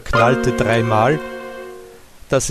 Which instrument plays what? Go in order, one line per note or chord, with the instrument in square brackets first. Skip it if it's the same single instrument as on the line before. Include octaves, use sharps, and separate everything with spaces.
[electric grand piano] A#3 F6 [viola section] F#4 C5 [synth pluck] D5 C6 D#6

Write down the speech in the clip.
knallte dreimal, dass